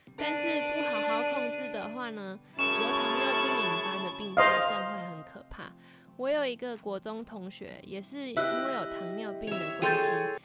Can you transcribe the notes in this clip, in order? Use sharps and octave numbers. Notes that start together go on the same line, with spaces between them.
D4 D#7
F#2 G#3 C#4 E4 A5 C#6 E7
C5 D#5 F5
E4 G4 D#5 E5 E6 F#6
C#5 E5
G#4 A4 C#5 G5 C6 G6 A6 D#7